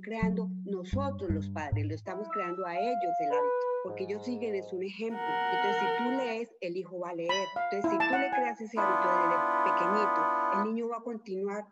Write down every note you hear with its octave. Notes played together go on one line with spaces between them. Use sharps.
F#3
G2
G2
G#2
E4
E6
F5
B4
G#2
A#4 F#5
B5
F5
E4
A5
F#5
G#5
B3 D4 E4 F4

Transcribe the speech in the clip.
creando nosotros los padres, lo estamos creando a ellos el hábito porque ellos siguen, es un ejemplo. Entonces, si tú lees, el hijo va a leer. Entonces, si tú le creas ese hábito desde pequeñito, el niño va a continuar